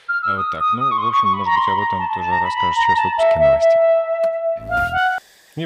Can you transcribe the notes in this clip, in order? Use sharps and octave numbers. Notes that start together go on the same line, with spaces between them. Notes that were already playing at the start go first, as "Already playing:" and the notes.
F6
E6
D#6
D#6
D#6
C#6
C6
C#6
C#6
C#6
B5
A#5
C6
B5
A#5
A5
A5
A5
A#5
B5
B5
A#5
A#5
A5
E5
E5
E5
F5
F#5